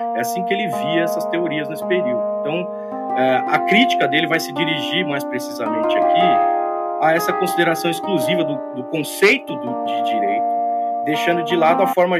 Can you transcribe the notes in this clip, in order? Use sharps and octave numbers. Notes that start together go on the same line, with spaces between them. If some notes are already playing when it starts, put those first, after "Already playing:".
Already playing: A#3
G#3
G#3
C4
G4
G4
F4
D4
D#4
F4
G4
G#4
G#4
G4
G#4
G#4
G4
D#4
D4
D4
A#3
A#3
A#3
A#3
A#3
C4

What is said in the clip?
É assim que ele via essas teorias nesse período. Então, é, a crítica dele vai se dirigir mais precisamente aqui a essa consideração exclusiva do, do conceito do, de direito, deixando de lado a forma